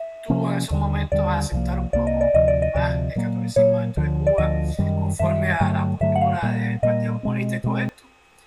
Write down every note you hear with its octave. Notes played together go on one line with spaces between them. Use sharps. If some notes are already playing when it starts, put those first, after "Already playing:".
Already playing: E5
C3 F3 A#3 C#4
D#2 D3 G3
D#2 D3 G3 D5
C2 C3 F3 A#3
C2 C3 F3 A#3 D5
D#5
D5
D2 C3 F3 D#5
D5
D#5
D2 C3 F3 D5
A#2 F#3 A#3
A#2 F#3 A#3 C#5
D2 D3 F3
D5
D2 D3 F3 D#5
F#2 D#3 G3
F#2 D#3 G3 E5
G2 D3 F#3 A3
G2 D3 F#3 A3 E5
F#5
F5
A#2 G3 A#3
A#2 G3 A#3 D#5
B2 G#3 C4
B2 G#3 C4